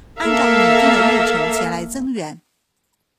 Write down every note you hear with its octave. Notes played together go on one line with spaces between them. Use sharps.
A#3 A4 A#4 E5 F5